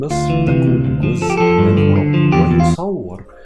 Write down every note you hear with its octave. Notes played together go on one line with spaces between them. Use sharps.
D2 F4
E3
C3
D2
D2
F3
F3 A4
G4
F3 A4
G2
D3
D3
F3
E2 G4
E2
F4